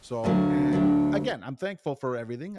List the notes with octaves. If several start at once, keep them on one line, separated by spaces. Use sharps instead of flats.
D2 D3 F#3 A#3
D2 D3 F#3 A#3